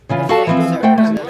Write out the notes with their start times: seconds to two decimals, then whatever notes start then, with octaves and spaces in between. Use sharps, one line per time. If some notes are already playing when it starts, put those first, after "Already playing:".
0.09 C#3 E3 F4
0.29 F#4 A4 F5 G5 A5
0.47 E3 F3 C4
0.83 A3 C5 F#5 G5
0.98 A3